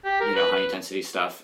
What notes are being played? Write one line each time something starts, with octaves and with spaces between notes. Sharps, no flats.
G4
A#4
B4
B4